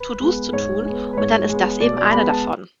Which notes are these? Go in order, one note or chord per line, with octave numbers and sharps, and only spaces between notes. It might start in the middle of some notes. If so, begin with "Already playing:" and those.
Already playing: B4
G#3 B3
G#2 C#5
G#3 B3
B4
G#2 C#5
G#3 B3
B2 D5
D5
G#3 B3 B5
A5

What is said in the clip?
To-Dos zu tun und dann ist das eben einer davon.